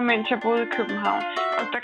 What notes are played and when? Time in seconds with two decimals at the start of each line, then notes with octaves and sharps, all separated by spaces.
0.09 F4 G5
0.25 D4
0.41 D4
0.57 F4
0.73 D4 G5
0.89 D4
1.05 D4 F5
1.20 F4
1.36 F#4 E5
1.52 D4
1.59 C5